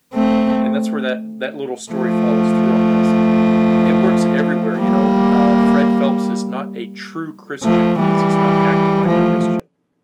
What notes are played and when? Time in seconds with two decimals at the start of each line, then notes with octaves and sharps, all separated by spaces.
0.14 A3 C4
1.93 F3 A3
4.78 G3 A#3
7.63 F3 A3
8.00 E3 G3
9.07 F3 A3